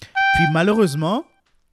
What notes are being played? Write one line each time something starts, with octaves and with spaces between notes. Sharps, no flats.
G5